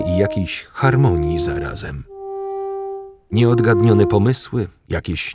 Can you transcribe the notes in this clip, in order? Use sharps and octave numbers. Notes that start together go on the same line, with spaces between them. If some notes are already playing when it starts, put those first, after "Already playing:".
Already playing: D#4
F4
G4
F4